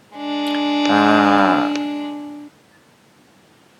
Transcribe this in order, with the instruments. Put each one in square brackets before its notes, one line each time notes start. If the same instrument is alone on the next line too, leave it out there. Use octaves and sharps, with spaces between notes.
[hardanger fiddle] G#3 D4